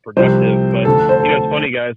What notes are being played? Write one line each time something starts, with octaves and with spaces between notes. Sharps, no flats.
C2 C3 F3 C5
D2 D3 F3 A4
C5
A4